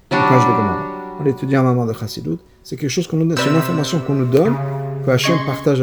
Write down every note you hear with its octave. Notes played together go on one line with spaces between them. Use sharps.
F#3 G3 D4 F#4
C3 B4 D5 E6 G6
C#3
C#4 D#5 C6 C#6 G#6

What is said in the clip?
une page de Gemara, on étudie un moment de Chassidut, c'est quelque chose qu'on nous donne, c'est une information qu'on nous donne, que Hachem partage